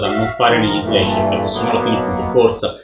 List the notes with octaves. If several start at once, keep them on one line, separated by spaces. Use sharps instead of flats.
F#4 E5 F5
D#3 F3 A#4
G2 A#2 E3 A3
B2 F#3 A#3 B3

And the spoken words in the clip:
da non fare negli slasher perché sono alla fine il punto di forza.